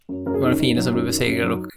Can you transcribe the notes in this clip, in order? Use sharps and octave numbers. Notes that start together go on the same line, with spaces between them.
F#2
F#2 A#4
G#4
D#3 D#4
C#4
F#2 D#4
F#3
F#2 D#4
D#3
D#4
F#2
F#3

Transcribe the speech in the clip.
var en fiende som blev besegrad och